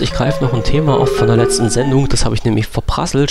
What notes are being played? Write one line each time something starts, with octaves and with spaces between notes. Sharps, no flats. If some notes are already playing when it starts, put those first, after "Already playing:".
E3 C#5
E5
C#5
E3
A#4
E3
E3 A#4
G#4
E3 G4
A#3 G#4
F4
A#3 G4
A#3
C#4